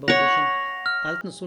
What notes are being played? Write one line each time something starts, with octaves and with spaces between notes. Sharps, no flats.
C#5 F#5 A#6 F7
F6